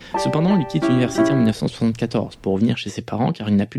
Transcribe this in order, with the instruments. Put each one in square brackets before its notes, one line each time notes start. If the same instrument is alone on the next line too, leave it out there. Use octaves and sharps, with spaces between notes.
[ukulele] G4 D5 A5
G4 D5 A5
C#4 E4 G4
C#4 E4 G4